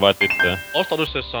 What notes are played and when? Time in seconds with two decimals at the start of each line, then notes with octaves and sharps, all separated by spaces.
0.21 C7
0.30 E7
0.40 G6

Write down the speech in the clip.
vai tyttöjä? Lost Odysseyssa